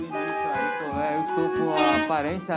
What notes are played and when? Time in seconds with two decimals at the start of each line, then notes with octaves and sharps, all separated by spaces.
0.10 G4 D#5 G#5
0.52 B4 C5
0.87 C#4
1.26 F#4
1.77 D#4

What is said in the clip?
início aí, eu, é, eu estou com a aparência